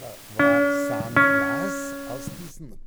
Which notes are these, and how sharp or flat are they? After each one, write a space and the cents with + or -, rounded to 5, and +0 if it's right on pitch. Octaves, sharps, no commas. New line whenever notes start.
C#4 +45
C#4 +10